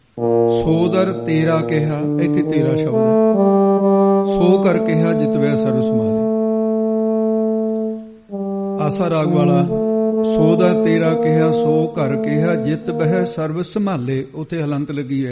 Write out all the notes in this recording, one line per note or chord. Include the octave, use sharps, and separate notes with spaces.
A#2
A2
A#2
D3
D#3
A3
G3
G3
G3
A3
G3
F3
A3
A3
A3
A#3
A3
A#3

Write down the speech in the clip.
ਸੋ ਦਰ ਤੇਰਾ ਕਿਹਾ, ਇੱਥੇ ਤੇਰਾ ਸ਼ਬਦ ਹੈ। ਸੋ ਕਰ ਕਿਹਾ ਜਿਤਵੇ ਸਰਵ ਸੰਭਾਲੇ ਆਸਾ ਰਾਗ ਵਾਲਾ, ਸੋ ਦਾ ਤੇਰਾ ਕਿਹਾ, ਸੋ ਘਰ ਕਿਹਾ, ਜਿਤ ਬਹਿ ਸਰਬ ਸੰਭਾਲੇ, ਉਥੇ ਹਲੰਤ ਲੱਗੀ ਹੈ